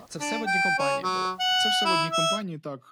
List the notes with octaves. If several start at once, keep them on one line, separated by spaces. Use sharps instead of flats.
D4
G5
C#4
F#3
F#5
E4
E5